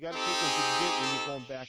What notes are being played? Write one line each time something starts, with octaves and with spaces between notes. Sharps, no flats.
C4 D#4 G4 A4
G#4
A4